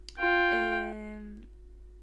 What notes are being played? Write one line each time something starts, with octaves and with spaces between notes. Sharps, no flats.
F4 G5